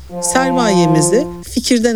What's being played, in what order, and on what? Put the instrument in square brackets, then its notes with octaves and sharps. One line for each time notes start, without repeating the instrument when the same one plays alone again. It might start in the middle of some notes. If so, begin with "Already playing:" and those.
[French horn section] F3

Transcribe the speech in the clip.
sermayemizi fikirden